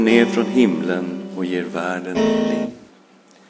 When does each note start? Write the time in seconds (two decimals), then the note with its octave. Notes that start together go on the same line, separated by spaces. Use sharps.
0.07 F#3 G3
2.15 E2 D#3 A3 A#5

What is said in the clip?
ner från himlen och ger världen liv.